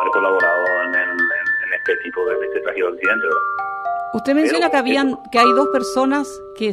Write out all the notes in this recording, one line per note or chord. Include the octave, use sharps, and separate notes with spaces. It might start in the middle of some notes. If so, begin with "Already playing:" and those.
Already playing: A#5 C6
F6
A6
A#6
A6
A6
A6
G6
G4 A#4 D5
F6
D6
G5
F5
G5
D6
G4 D5 E6